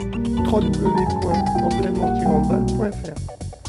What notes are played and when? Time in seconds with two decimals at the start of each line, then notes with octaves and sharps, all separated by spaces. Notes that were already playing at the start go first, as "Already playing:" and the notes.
Already playing: G3 A5
0.15 A#3
0.38 F#2 A5
0.61 D#3
0.85 G#3 A#5
0.95 A5
1.06 F#2 G#5
1.16 A5
1.31 C2 G#5
1.40 G5
1.47 G#5
1.55 A#2 G5
1.78 G3
2.02 A#3 F#5
2.25 C2 G5
2.49 B2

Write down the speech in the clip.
www.entraînement-handball.fr.